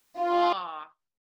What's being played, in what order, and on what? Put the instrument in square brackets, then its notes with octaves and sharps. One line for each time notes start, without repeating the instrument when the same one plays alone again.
[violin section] F4